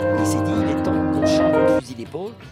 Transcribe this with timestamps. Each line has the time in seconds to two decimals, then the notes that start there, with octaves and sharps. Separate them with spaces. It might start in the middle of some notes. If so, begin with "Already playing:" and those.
Already playing: G2 D#3 C5
0.12 G2 D#3
0.49 F2 D#3
0.85 F2 D#3
1.22 F2 D#3 D#5
1.40 D#5
1.53 A#4
1.59 D#3 C5